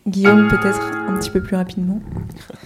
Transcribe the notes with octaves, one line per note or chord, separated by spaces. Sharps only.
A2 G#4 F6 C#7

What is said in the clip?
Guillaume, peut-être un petit peu plus rapidement.